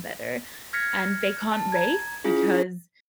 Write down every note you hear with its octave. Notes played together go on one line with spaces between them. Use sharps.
F6 G#6 A#6 B6 C#7
A5
A#5 G#6
C#4 E4 F4 G#4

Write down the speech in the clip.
better. And they can't race because